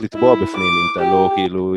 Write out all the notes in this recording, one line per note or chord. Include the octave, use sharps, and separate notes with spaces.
E4
D6
G4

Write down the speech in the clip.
לטבוע בפנים אם אתה לא כאילו